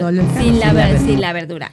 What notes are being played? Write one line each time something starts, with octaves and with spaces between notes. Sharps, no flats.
C3 E3
E1 C#2 C3 A#3
F#1 A2 D3
F1 B1 F#3
D#1 C#4